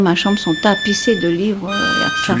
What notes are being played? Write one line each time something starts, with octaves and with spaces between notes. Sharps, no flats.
A6
D#6 G6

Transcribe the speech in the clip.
ma chambre, sont tapissés de livres. euh, que Tu